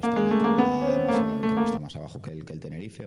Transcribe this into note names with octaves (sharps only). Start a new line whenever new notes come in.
A#3
G#3
A3
A#3
B3
C#4
C4
A#3
A3
A3
A#3